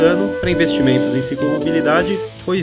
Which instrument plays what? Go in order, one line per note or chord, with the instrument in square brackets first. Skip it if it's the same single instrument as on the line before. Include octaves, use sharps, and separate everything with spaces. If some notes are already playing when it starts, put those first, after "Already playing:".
Already playing: [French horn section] F#2 E3 B3 D4 [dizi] B4
[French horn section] A2 G3 D4
[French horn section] B2 F#3 B3 D4 [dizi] C5
[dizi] A4
B4
A4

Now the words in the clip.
ano para investimentos em ciclomobilidade foi